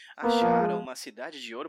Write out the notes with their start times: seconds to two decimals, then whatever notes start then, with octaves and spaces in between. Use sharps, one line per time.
0.24 A#3 B3
0.42 F3
0.60 G#3